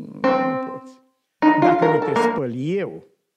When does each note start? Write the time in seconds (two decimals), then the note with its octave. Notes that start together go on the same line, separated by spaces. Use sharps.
0.24 C4
1.42 D#4
1.62 F4
1.82 A#4
2.02 A4
2.16 A#3